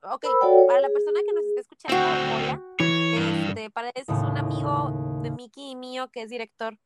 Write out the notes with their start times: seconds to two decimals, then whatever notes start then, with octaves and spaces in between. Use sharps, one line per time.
0.23 A#4 C5 B5 E6
0.41 F#4 A4 C#5 D5 F#5 G5
0.58 C#5
0.82 G#4
1.89 D2 C4 F#4 G5
2.80 E3 C#5
3.17 G2
4.08 D#2 A2 C#3